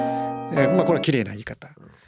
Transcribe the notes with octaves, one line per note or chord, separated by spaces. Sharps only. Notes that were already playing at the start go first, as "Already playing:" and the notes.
Already playing: B2 A#3 C#4 D#5 G5
D#3 G3 C#4 C#5 E5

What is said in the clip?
えー、まあこれは綺麗な言い方。